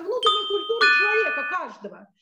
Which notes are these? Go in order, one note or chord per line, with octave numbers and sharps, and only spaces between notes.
D#6 G7
D6 F#6 A6 D#7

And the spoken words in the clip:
внутренней культуры человека каждого.